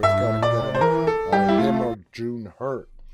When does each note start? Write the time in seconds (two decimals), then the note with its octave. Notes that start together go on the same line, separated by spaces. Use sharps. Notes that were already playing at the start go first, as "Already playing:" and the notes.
0.03 G2 E5
0.23 A2
0.42 A#2 D5
0.61 C3
0.75 C5
0.81 E3 A#4
1.07 A4
1.32 G3 G4
1.48 E4
1.58 A3 F4